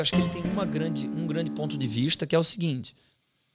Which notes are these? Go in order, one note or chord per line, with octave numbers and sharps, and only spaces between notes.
F2 F3
A3 D4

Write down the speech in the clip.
Acho que ele tem uma grande, um grande ponto de vista, que é o seguinte.